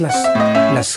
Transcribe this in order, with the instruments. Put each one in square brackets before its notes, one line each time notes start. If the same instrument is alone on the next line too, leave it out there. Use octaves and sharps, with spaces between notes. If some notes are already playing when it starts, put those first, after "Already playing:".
[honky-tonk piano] C4 F#5
E5
A2 D#5
C#4 E5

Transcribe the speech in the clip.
las, las